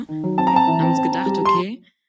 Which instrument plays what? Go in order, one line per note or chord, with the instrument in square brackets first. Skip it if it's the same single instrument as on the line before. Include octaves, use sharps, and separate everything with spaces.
[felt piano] D#3
F#3
[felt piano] C4 [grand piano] A5
[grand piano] A#5
[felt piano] C4 [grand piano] A5
[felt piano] E3
C4
C4
C4
G3
[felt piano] G3 [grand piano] C6